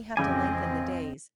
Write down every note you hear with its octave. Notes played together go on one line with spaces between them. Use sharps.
A1 F2 C#3 C4 D#5 G5 G#5 D6